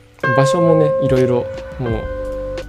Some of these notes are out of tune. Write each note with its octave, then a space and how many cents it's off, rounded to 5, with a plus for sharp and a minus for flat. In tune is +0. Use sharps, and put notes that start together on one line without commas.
C5 +30
C5 -5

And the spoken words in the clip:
場所もねいろいろも